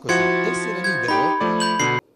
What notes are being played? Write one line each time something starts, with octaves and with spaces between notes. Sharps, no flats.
F3 E4 F#4 C6 G#6 C#7
G6 G#6
D#4 G4 G5 B5
F3 A3 D5
B5 G6 F#7
B2 D3 C7 F#7